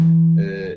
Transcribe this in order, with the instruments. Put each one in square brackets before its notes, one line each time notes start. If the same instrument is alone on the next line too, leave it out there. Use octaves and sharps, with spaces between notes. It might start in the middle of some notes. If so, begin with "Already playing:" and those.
Already playing: [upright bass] E3